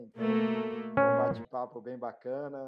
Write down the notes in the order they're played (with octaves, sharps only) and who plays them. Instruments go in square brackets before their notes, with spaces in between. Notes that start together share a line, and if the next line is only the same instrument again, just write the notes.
[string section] B2 A3 A#3
[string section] A#2 [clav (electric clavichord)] C#4